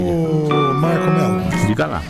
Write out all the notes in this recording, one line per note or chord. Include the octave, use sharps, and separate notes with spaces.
E3 F3
B3 F#4 A#4 D6
E3 F#3 A#3 C5
F3 G3 D#4